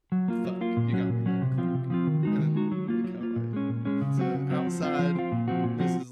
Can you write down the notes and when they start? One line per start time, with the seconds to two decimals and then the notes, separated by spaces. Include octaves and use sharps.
0.12 F#3
0.28 A#3 F4
0.45 F#3
0.61 A#3 F4
0.77 A#2
0.93 F#3 C#4 F#4
1.09 A#2
1.26 F#3 C#4 F#4
1.42 C3
1.58 F3 C4 F4
1.74 C3
1.90 F3 C4 F4
2.07 D#3
2.23 G#3 D#4 F#4
2.39 D#3
2.55 G#3 D#4 F#4
2.72 F#3
2.88 A#3 F4
3.04 F#3
3.21 A#3 F4
3.36 A#2
3.53 G#3 C#4
3.69 A#2
3.85 G#3 C#4
4.01 C#3
4.18 F#3 C4 F#4
4.34 C#3
4.50 F#3 C4 F#4
4.67 F3
4.82 C4 F4
4.99 F3
5.15 C4 F4
5.32 A#2
5.48 F3 C4 F#4
5.64 A#2
5.80 F3 C4 F#4